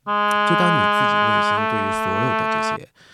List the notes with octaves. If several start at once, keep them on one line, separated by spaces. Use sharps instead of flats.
G#3
A3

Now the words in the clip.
就当你自己内心对于所有的这些